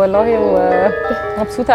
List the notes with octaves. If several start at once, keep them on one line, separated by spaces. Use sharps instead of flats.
D#4 G#4 A#4
D4 D#4 B4 E5 B5
A4 A#4 D5 D#6 A6 B6
D#5 G#6 A6
G5 E6
G#4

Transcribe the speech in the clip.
والله ومبسوطه